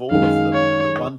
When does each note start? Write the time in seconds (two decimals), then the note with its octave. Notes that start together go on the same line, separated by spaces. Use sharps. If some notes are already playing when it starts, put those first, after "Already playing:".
0.10 F#2 D#3 G#3 F5
0.54 C#5